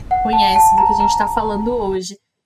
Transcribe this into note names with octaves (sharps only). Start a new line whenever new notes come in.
F#5
A5
A5
A#5
A#5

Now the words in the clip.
Que conhece do que a gente está falando hoje.